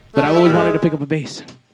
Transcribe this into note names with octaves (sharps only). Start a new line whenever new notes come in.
A3
G3
E4
G3
G#3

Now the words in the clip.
But I always true. wanted to pick up a bass.